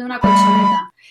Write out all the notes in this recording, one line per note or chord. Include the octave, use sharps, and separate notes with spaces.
G3 A3 B5